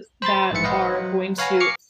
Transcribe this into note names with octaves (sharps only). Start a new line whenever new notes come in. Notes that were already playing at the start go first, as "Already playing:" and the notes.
C5 B5 C6 A6
A#1 G#2 E3 B4 E5 C#7
B4 C5 D#5 F5 F#5
F#3
B4 C#5 F5 F#5 G#5 A#5
C#6 D6 F6 C7 C#7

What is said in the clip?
that are going to